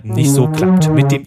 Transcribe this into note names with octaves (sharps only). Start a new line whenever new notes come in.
F#3
D#3
C#3
D#3
F#3
D#3
C#3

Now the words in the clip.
nicht so klappt mit dem